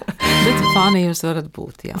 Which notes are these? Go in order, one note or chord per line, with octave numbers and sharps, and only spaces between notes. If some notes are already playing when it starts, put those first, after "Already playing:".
D#2 D#3 G3 C6
C6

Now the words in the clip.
Bet fani jūs varat būt, jā.